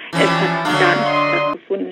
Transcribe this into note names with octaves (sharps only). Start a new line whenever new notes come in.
E3 F3 C#4 D4 G4
D3 F#3 D4 F5
D#5 C6